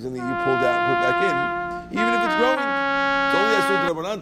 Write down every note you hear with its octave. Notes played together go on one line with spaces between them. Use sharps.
F4
F4
D#4
C#4